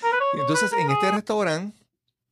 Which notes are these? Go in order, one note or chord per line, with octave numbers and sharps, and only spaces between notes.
A#4
B4
C#5
C#5
B4
A#4
G#4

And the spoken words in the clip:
Y entonces en este restaurante